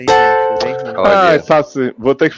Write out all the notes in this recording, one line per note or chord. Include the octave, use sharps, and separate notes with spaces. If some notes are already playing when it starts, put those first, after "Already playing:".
A4 C5 F#5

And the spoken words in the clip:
hein, gente? Foi bem ruim. Olha. Ah, Sassi, vou ter que